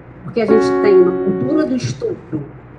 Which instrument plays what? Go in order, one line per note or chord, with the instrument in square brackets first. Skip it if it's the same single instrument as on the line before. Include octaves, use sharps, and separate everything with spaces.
[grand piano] C#4 F#4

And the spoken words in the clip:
porque a gente tem uma cultura do estupro,